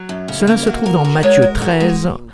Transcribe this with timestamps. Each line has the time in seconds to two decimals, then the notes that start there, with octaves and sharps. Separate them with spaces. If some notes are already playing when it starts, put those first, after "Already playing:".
Already playing: F#3
0.09 F#2
0.28 C#3
0.47 A#3
0.67 F#4
0.86 A#4
1.05 F#4
1.23 G#3 C#5
1.42 A#4
1.62 F#4
1.80 G#3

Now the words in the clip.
Cela se trouve dans Matthieu 13,